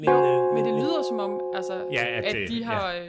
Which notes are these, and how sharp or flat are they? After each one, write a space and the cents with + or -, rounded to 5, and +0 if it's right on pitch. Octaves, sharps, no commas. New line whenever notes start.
F#4 -10 C5 +0 G#5 +0